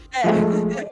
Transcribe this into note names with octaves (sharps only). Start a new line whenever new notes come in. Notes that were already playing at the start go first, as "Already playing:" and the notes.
F3 G#3 A3